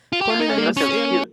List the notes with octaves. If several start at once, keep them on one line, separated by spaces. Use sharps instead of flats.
F4
G4
F4
D#4
C#4
A#3
C#4